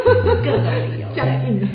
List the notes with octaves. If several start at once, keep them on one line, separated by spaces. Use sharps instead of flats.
G2
F2
A#2
A#2
G#2
A#2
C3